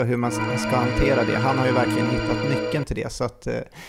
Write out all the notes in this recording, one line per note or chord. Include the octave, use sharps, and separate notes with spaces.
A2 D#4 B4 F6 D7